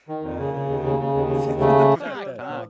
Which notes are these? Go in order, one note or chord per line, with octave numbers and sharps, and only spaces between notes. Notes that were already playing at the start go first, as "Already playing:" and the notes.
D#3
F2
C#3
C#3
D#2
C#3
C#3
D#2
C#3
D#2
C#3 A3